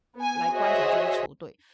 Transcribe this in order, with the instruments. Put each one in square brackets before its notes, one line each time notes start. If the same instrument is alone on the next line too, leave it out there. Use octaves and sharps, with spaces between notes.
[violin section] B3 G#5
F#4 G#4 C5 C#5 D#5 E5